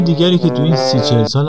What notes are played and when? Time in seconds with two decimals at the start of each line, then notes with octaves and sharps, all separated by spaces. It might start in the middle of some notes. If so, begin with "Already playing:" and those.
Already playing: C#3
0.39 B2
0.67 C3
0.95 D3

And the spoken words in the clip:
دیگری که تو این سی چهل سال